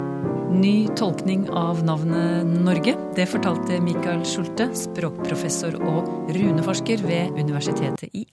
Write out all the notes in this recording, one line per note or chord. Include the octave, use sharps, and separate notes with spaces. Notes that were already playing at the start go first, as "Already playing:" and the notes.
Already playing: C#3 F3 C#4 F4
C3 E3 G3 A#3 D4
D#3 G#3 C#4 F4
E3 A3 C4 F4
E3 G#3 C#4 E4
F#3 A3 D4
A2 F#3 B3 E4
E3 G3 C4 E4
F3 A3 C4
F3 G#3 C#4 F4
D#3 F#3 A#3 C#4 F4
C3 E3 G#3 C#4 E4
D3 F#3 A3
C#3 E3 G3 A#3